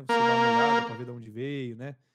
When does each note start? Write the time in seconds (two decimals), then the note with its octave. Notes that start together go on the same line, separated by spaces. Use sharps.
0.09 A#3